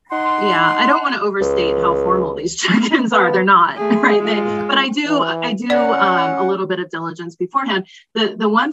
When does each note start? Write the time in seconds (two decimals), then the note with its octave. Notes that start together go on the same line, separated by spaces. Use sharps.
0.11 D#4 F#5 C6
1.41 C#2
3.12 B3
3.76 A3 G#4
4.17 G#3 F4
5.06 E3
5.70 C#4 D5 F#5